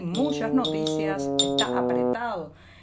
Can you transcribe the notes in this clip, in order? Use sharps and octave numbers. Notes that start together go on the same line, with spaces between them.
D3
D#3
C#3
B2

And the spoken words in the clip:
muchas noticias, está apretado,